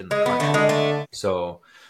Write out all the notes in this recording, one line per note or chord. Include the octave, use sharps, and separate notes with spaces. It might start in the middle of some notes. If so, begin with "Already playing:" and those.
G#3
B3
D3 A3
G#3
A3